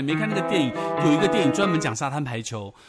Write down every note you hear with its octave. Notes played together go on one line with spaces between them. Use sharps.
D#3
E3 C4
D#4
E3 G3
D3
B3
D#4
G#3